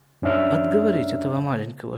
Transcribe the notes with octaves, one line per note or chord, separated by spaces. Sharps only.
F#2 C#4 D4 E5 F6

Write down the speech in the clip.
отговорить этого маленького,